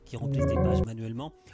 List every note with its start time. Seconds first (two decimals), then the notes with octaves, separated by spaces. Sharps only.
0.21 C#3
0.38 E2 C#5
0.56 F#3 C5